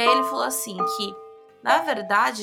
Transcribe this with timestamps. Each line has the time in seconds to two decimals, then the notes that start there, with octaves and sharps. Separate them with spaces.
0.06 A4 E5 C6
0.79 A4 G5
1.69 E5 G5 G#5